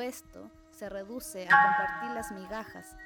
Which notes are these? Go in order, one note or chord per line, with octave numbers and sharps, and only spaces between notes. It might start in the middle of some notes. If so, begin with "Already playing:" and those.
G#5 C#6 F6 G6 G#6 A#6